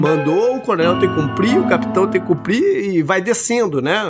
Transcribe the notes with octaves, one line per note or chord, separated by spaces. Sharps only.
A4 C5 G#5
F2 A2 F#4 F7
G#3 A3 B3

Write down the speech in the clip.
mandou, o coronel tem que cumprir, o capitão tem que cumprir e vai descendo, né?